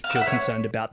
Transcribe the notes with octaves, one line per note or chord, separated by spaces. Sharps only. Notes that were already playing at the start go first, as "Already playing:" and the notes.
F5
E6
F#5
E5
C#5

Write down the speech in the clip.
feel concerned about